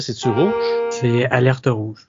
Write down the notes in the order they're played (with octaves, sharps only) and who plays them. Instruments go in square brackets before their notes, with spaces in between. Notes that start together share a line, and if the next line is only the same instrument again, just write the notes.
[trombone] A#3 [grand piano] G4
[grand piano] A#4
A#4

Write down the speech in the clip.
C'est-tu rouge? C'est Alerte rouge.